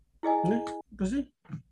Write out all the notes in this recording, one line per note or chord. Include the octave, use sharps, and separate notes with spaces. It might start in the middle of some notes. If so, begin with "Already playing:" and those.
E4 G#4 D#5 G#5